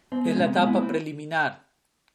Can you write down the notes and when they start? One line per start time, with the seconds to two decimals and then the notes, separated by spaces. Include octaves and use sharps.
0.12 B3 C4
0.25 G#3
0.36 C3 C#4
0.47 C4
0.54 G#3 B3
0.67 A#3 E4
0.82 C4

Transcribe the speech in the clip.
es la etapa preliminar